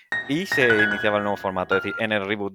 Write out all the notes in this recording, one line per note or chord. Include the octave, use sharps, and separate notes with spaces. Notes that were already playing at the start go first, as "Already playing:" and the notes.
A#6
A#6
G#6
F#6
G#6
F#6
F6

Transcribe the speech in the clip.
y se iniciaba el nuevo formato. Es decir, en el reboot.